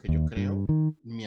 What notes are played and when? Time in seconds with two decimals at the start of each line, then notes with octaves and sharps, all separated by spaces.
0.09 D#2
0.36 G2
0.69 D#3